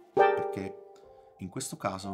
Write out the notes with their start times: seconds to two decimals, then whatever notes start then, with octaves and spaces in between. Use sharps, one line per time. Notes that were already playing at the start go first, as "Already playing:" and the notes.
0.17 G4 G#4 A#4 D5 G5 A5